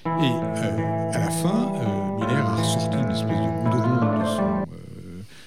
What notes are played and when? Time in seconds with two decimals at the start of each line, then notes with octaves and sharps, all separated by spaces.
0.05 E3 E4
0.42 A2
0.78 E3
1.14 E3
1.50 G3
1.86 G3
2.21 A2 F4
2.58 E3
2.93 A2
3.29 E3
3.66 A2 E4
3.84 F4
4.02 A3 D4
4.13 D5
4.21 C5
4.38 G3 D5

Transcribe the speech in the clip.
Et à la fin, euh, Miller a ressorti une espèce de goudron de son, euh,